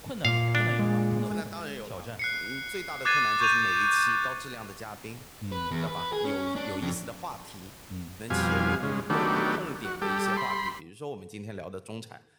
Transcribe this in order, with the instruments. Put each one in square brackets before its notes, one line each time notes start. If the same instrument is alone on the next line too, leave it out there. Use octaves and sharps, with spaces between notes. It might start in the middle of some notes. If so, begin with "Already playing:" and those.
[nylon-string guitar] A#2 [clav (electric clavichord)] F5
[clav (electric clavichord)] D4
[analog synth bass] G#3
[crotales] F#6 C7 C#7
D6 F#6 G#6 A6 C7 D#7
C#6 G6 G#6 D#7 F7
[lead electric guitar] B4
E2
B4
G#4
C#4
D4
F2
[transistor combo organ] F2 B2 G3 F5 G#5
C#3 G#3
D#3 F#3 A3 B3 D4 G4
F#4
G3 G4 A4
B5 C6